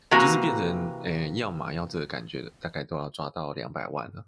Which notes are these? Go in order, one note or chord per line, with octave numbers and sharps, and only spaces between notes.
C3 E3 A#3 F#4 G#5 A#5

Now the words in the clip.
就是变成，诶、欸，要嘛要这个感觉的，大概都要抓到两百万了。